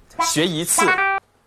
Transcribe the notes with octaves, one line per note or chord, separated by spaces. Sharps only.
E4
E4
F#4
G4